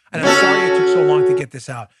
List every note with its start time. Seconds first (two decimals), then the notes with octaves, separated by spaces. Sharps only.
0.23 C#4 F#4 A4